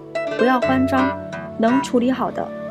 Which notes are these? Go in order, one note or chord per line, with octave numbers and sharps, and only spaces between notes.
E5
A3 D4
C5
D3 E5
G3 D4
E2
C3 G3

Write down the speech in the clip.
不要慌张，能处理好的。